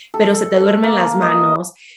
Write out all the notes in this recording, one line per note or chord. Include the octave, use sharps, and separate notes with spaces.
A4
A#3
D#5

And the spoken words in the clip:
pero se te duermen las manos,